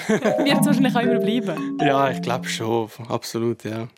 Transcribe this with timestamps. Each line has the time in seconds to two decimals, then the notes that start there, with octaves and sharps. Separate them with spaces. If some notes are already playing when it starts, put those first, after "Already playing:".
0.25 C5 D5 D#5 F#5
0.49 D#3 E3 G3 G#3 A#3 C#4
1.03 G4 A#4 E5
1.57 C#4
1.79 A4 F5 F#5
2.07 F3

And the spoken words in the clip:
Wird es wahrscheinlich auch immer bleiben? Ja, ich glaube schon, absolut, ja.